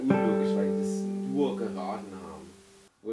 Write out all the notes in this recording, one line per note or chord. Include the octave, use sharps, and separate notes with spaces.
G3 A4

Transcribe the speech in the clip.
unlogisch, weil die das nur geraten haben, wo